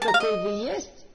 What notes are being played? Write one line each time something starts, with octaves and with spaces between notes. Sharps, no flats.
A5
A#5
F5
D#5